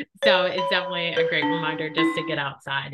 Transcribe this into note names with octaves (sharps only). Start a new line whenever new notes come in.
C#5
B5
B4
D4
E4